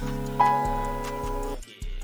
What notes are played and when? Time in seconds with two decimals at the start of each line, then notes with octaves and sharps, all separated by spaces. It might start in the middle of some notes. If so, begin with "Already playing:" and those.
Already playing: C#3 G#3 B3
0.40 G#5 B5